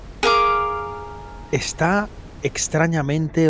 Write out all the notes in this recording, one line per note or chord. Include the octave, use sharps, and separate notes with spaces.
G#4 A#4 F5 D6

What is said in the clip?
está extrañamente